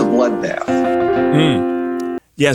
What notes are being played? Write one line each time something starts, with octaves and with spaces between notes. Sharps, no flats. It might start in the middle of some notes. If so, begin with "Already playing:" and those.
Already playing: D4 F4 G4 A#4
C4 F4
C4 F4
F4
G4
C4 F4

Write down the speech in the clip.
a bloodbath." Mm. Yeah.